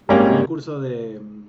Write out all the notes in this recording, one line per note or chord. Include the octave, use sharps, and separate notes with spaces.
G#1 G#2 G3 A#3 C#4 G4